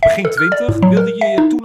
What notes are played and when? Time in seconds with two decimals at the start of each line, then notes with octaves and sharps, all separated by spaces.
0.03 E5
0.25 A4
0.37 F6
0.52 D5
0.69 A2
0.83 F#3
0.97 A#4
1.21 E5
1.38 D#4